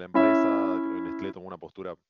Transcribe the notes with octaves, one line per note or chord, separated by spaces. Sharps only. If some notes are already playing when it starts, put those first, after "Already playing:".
C#4 E4 E5